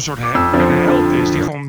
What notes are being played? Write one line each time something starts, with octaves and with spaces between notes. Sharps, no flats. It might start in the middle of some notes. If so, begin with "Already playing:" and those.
D6
F2 E6
D3 F3 C4
F2
D3 F3 C4